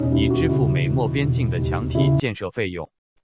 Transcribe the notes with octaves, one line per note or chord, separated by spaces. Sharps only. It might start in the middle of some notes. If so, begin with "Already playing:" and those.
Already playing: E1 C#4 D#4
D#2 E4
F#4
C#3 E4
E3
E1
D#2
C#3 E4